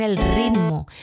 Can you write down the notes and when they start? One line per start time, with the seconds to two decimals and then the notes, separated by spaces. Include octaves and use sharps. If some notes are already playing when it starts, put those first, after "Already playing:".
0.17 A3 C#4 F#4
0.54 A3